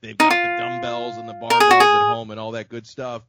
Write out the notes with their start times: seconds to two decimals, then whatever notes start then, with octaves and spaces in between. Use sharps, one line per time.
0.20 D#4
0.30 F4
1.50 A#4
1.60 G#4
1.71 F#4
1.80 G#4